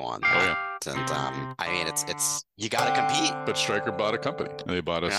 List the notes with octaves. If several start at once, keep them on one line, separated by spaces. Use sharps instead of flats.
G4 F5
C3 C4
D3
D3 C4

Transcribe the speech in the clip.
on that. oh yeah. And um, I mean, it's it's you got to compete. But Stryker bought a company. They bought a Yeah.